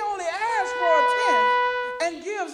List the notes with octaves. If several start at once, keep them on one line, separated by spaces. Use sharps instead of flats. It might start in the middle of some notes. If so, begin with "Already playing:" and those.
B4
B5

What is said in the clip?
only asks for a tenth and gives